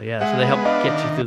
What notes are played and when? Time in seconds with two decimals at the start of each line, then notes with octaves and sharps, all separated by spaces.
0.21 G#3 E5 F#5
0.43 B3
0.65 D4 D#5 F5
0.87 D#3